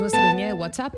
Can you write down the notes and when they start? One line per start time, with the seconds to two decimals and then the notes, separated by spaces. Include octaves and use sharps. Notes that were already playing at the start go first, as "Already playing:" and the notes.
Already playing: A4
0.13 B3 A5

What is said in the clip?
nuestra línea de WhatsApp.